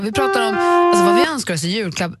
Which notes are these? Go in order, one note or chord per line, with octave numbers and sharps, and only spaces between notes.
G4
F4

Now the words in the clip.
Vi pratar om alltså, vad vi önskar oss i julklapp.